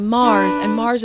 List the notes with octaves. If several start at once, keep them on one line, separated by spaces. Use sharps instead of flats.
D4 B4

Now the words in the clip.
Mars, and Mars